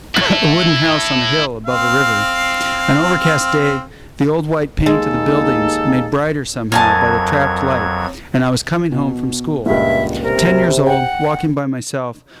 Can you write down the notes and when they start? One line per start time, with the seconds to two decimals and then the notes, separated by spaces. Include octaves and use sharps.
0.15 E4 A4
1.65 C4 F5
4.86 D#2 G#3 A#3 D#4 G#4 A4
6.72 F2 F#3 A#4 G#5 A5 G#6
8.92 B2
9.66 C#2 G2 A#2 E5
10.22 C3 A#4
10.87 F#5 G5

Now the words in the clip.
a wooden house on a hill above a river. An overcast day, the old white paint of the buildings made brighter somehow by the trapped light, and I was coming home from school. Ten years old, walking by myself,